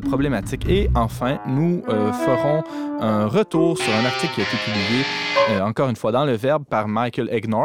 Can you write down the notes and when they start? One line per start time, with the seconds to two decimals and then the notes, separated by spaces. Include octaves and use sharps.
0.02 C#4
0.19 G2
0.42 G#1
0.62 F2 B2
0.76 B1
1.19 G#2
1.84 B3
2.18 E4
2.69 D4
2.99 F3
3.54 F#4
3.80 C3
4.40 G#2
4.74 D4 G#4
5.36 C#5 B5 C6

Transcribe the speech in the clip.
problématiques. Et enfin, nous ferons un retour sur un article qui a été publié euh, encore une fois, dans le verbe par Michael Egnor.